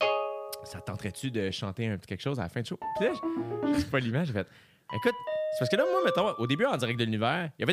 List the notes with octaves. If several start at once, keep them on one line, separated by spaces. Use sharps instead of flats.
G#4 C#5 D#5
A5
D#5
C#6
E4
A#2
G#4
D4
B5
D#5
C5
D6